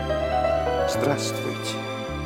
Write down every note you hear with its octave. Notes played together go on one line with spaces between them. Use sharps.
D#5
E5
F#5
E5
B4
C#5
C#5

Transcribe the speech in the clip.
Здравствуйте,